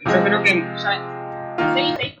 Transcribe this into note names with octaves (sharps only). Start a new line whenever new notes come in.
C3 F3 G#3
D#3 A#3 F4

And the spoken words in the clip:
Yo creo que... ya seguí.